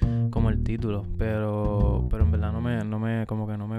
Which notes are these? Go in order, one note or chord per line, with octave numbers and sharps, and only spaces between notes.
A#2
D#1
F2
A2
B1
E2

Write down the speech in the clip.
como el título, pero pero en verdad no me no me como que no me